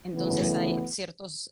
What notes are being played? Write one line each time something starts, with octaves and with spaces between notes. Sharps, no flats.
D2 C#3 E3 A3 B3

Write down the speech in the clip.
Entonces hay ciertos